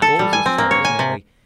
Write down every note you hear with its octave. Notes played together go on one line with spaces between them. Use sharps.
A4
G3
G#5
C4
A#3
C#5
G#5
C3